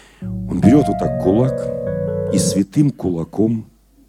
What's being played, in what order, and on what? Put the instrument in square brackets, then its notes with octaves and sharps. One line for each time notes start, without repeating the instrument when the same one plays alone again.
[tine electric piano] A#1 A2 F#3
D#5 F5
F5
E5
C2 C3 F3 A#3 C#5 D#5
C5 D5
B4 C#5
A1 G2 D#3 F#3 B4 C#5
A4 B4
A#4 C5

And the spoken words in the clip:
он берет вот так кулак и святым кулаком